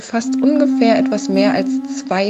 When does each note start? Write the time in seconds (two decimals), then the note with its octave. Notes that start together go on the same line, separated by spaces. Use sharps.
0.23 C4
1.11 C#4
1.33 C4
1.56 C4
1.78 C#4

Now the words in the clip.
fasst ungefähr etwas mehr als zwei